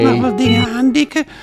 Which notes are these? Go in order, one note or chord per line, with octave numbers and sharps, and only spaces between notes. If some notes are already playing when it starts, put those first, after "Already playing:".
Already playing: G#4
F#4
G#4
G#2 F#3 B3 A4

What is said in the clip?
Ik mag wel dingen aandikken,